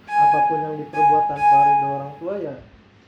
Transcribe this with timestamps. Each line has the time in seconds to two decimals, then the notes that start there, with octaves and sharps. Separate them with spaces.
0.08 G#5
0.94 G#5
1.37 G#5